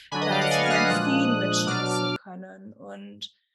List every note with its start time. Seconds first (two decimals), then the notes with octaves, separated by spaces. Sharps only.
0.11 D3 F#3 D4 G#5 B5
0.21 B4 D#5
0.31 D5 F5
0.41 D#5 F#5
0.51 F5 G#5
0.65 F6
0.70 D#6 F#6
0.90 A#2 F3 G#3 D4
1.59 D#6
1.66 B2 F#3 D4 D6 F6
1.86 D6 F6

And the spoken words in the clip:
da so seinen Frieden mitschließen können und